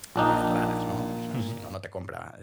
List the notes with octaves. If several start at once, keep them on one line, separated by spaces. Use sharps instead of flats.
A#1 A#2 D4 D#4